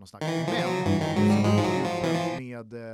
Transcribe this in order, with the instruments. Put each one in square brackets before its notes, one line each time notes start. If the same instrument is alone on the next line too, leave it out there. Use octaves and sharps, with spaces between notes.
[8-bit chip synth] D#3
E3
F3
F3
F#3
[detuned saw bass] G2 [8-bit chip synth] E3
[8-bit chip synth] D#3
[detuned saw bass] G#2 [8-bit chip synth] F#3
[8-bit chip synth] G3
G#3
F3
F#3
F3
E3
F3